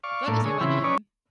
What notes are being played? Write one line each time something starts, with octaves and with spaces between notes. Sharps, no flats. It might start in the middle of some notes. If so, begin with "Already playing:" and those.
D5 F5 C#6
A2 A3 A#3 D4
D3 G#4 C#5
C#3 E3 C4 E4
C#4 D#4 B4 C#5 D5